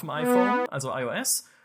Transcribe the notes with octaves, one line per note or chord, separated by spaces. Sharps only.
B3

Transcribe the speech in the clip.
dem iPhone, also iOS.